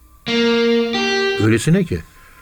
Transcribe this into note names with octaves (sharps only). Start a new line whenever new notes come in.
A#3
G4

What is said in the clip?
Öylesine ki